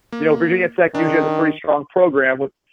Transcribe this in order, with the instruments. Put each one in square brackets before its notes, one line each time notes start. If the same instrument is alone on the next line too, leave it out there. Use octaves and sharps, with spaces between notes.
[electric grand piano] A#3
[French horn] D#3 [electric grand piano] D4